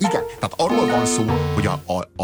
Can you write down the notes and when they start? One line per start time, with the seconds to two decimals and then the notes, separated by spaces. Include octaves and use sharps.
0.04 F4 A4 A#4
0.69 F3 G#3 B3 F4 A4
0.88 D#5 F#5 A#5
1.28 F2 D3 A#3 B3 A4